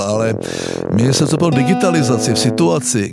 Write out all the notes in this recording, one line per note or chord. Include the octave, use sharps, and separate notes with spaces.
F1
B3
A2